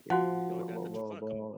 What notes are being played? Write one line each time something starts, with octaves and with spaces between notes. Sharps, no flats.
F3 F#4 C5 F#5